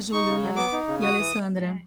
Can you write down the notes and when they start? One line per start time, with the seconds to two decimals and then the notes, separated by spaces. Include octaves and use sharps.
0.13 D#4 C#6
0.27 C#3
0.43 F#3
0.57 B3 D6
0.72 D#4
0.88 C#3
1.02 F#4 D#6
1.18 E3